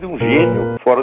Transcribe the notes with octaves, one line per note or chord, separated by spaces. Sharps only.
A#2 A#4
A#2 B4
A#2 A#4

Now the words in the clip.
de um gênio fora